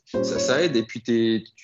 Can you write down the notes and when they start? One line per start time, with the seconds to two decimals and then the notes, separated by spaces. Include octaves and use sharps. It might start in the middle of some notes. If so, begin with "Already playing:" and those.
0.14 A#2 G3 C#4 C5
0.36 C#5